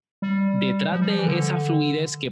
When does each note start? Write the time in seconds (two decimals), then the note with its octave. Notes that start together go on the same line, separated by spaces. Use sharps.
0.22 G3
0.92 F3
1.01 G3
1.10 F3
1.19 E3
1.28 D3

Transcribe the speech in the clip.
detrás de esa fluidez que